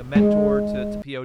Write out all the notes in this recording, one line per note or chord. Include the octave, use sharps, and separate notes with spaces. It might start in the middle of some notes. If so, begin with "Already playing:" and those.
G#3